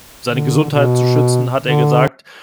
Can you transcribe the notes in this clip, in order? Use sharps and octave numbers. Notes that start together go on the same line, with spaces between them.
D3
B2
D3